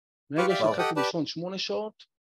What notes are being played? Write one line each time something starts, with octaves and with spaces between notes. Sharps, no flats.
F4 G4 B4 F5 C#6 D6
G4 D5 E5 F5
D5
G4 A4 D#5 F#5 G5 D#6
G4 B4 D5 A5